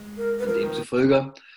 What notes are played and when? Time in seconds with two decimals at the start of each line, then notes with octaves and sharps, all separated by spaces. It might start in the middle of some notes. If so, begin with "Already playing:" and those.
Already playing: G#3
0.17 A#4
0.39 B4
0.47 F3 A#4
0.63 D#3